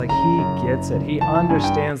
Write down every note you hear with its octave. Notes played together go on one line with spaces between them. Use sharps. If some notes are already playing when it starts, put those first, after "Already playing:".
Already playing: F#1
C#3 A#5
F#2
F#1
F#1
E3 A5
A5
G2 G#5
G5